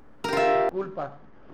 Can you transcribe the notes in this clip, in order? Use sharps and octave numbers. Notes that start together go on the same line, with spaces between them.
F4 G4 A#4 E5